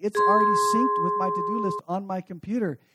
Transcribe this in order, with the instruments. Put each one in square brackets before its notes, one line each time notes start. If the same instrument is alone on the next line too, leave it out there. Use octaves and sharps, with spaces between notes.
[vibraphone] G#4 C6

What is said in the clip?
It's already synced with my to do list on my computer.